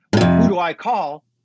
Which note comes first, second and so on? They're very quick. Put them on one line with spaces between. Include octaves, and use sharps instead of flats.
A2 C3 F2